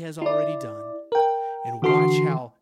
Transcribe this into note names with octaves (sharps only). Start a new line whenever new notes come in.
E4 D5
A#4 G5
D3 E3 F#4 A4 C6 C7